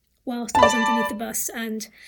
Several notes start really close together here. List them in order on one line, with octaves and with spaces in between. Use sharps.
A5 B5 D5